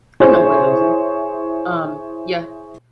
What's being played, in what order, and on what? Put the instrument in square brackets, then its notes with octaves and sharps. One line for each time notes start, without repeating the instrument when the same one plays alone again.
[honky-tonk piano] E4 G#4 C5 C#5